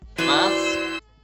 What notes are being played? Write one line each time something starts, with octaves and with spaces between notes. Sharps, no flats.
E3 F#4 C5 D5 C6 E6 G6 D#7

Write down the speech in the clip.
Mas